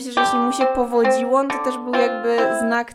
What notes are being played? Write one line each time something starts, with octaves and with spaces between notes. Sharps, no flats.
D3 G4
C4
C4
D3
C4 F4
C4 E4